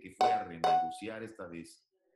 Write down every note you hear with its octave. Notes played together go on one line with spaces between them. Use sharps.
F#5
F#5